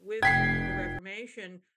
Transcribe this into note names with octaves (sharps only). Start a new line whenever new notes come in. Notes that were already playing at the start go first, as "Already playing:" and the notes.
F1 G5 G#6 B6 C7